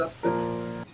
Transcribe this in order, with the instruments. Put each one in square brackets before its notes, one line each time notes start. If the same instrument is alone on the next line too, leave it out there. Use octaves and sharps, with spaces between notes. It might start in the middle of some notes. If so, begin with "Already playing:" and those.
[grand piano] A#2 F3 A#4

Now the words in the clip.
aspectos.